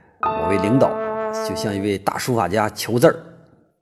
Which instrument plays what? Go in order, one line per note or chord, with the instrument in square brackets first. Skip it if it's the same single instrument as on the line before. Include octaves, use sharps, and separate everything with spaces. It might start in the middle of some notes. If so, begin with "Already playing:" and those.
[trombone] A3 [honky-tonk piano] A5 D#6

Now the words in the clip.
某位领导啊，就向一位大书法家求字儿。